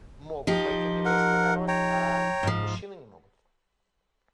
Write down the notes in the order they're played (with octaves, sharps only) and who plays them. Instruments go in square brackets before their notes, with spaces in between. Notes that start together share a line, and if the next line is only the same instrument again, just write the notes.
[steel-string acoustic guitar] F3 D#4 G4
[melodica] A#4 F#5
C#5 G5 A#5
[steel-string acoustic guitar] G#2 F3